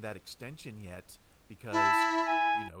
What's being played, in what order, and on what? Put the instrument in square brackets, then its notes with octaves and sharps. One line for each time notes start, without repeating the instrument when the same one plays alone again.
[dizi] E4 [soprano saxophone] A5
[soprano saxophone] G#5